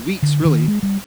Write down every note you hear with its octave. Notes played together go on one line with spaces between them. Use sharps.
D3
D#3
G#3
G3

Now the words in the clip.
weeks, really,